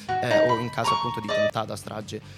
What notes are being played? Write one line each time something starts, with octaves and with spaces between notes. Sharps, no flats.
F#4
D#4
B5
A#5 C6 C#6
D5 D#5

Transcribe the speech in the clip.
Eh eh, o in caso appunto di tentata strage